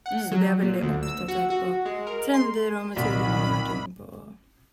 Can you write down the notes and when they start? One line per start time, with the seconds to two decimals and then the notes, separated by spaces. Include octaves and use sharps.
0.06 F#5
0.31 F#3
0.62 A#2
0.82 D2
1.03 E6
1.28 F#4
1.50 F#4
1.86 G#3
2.07 A#4
2.34 C6
2.96 C2 A#2 D#3 B5